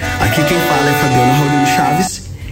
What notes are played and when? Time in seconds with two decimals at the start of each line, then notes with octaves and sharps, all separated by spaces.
0.01 B3 D4 E5
0.19 D4 F#4
0.32 E5
0.37 B3 D4 D5
0.49 C#5
0.56 B4
0.73 A4
1.10 B3 D4 F#4
1.83 B3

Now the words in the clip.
Aqui quem fala é Fabiano Raulino Chaves.